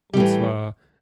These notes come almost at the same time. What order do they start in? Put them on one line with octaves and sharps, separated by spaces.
G3 A2 E3